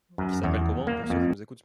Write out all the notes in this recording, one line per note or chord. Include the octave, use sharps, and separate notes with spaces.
F#2
E2
A#3
F2